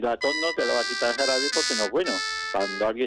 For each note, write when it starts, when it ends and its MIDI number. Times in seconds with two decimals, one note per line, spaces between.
0.21 0.51 83
0.58 1.14 67
1.18 1.48 72
1.52 1.86 59
2.05 2.53 69
2.59 2.83 68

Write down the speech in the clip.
la tos no te lo va a quitar el jarabe porque no es bueno. Cuando alguien